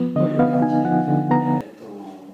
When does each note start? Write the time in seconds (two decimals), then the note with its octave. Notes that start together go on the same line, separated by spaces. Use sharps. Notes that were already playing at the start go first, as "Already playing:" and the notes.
Already playing: F3 B3
0.16 D3 D#5
0.39 B3 F5
0.62 D#4 G#5
0.85 F3 F#5
1.08 D3
1.31 B3 A#5